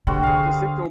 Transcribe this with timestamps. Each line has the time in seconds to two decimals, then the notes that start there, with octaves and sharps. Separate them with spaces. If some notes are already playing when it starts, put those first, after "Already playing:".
0.07 D3 G3 C4 F#4
0.23 G#4 F5